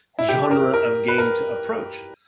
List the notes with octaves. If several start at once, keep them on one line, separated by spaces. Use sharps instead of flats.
E4
G4
A#4
A#4
B4
A#4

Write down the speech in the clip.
genre of game to approach.